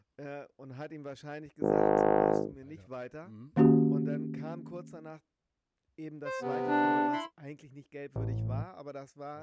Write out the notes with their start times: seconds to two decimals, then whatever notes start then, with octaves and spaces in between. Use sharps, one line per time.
1.62 G#1
3.56 D#3 A#3 C#4 F#4 G4
6.25 C5
6.41 C3 B3
6.66 D4
7.13 E4 B5 C6
8.16 A1